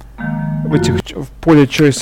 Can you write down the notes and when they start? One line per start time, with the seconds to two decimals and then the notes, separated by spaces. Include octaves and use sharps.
0.18 D#3 F3 G#3 A#3
0.71 F#2 F3 A3 F4 F#4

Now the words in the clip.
в этих, в поле choice.